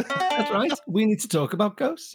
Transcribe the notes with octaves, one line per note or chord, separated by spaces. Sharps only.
C#4
F#4
D4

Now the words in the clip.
That's right. we need to talk about ghosts.